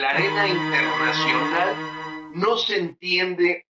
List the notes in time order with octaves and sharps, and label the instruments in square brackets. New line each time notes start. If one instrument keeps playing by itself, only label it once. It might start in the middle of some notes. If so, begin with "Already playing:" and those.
[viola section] D#3 B5